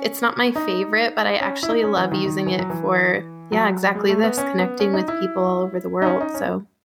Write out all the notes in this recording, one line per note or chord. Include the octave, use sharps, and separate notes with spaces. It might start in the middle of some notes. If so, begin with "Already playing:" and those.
Already playing: C#4
D#4
C#4
E4
D#4
C#4
E3
D#3
D#3
E3
F#3
E3
F#3
G#3
A3
B3
C#4
B3
C#4
D#4
E4
D#4
C#4
D#4
C#4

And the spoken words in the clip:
It's not my favorite, but I actually love using it for, yeah, exactly this connecting with people all over the world. So